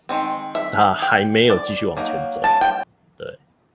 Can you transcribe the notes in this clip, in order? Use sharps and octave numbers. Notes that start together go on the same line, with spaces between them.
D#3 G#3 C4
E5
G5
D5
F#3 A#3 D#4
A5
G5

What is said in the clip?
他还没有继续往前走。对，